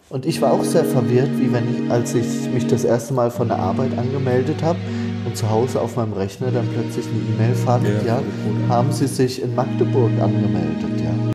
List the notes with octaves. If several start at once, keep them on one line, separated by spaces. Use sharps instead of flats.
C#3 A#3 D#4 G#4 D#5
G#2 F#3 A#3 F#4
A#2 F#3 D#4 A#4
A#2 G#3 D#4 G#4 D#5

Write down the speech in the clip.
Und ich war auch sehr verwirrt, wie wenn ich, als ich mich das erste Mal von der Arbeit angemeldet habe und zu Hause auf meinem Rechner dann plötzlich eine E-Mail fand, Der ja, haben sie sich in Magdeburg angemeldet, ja.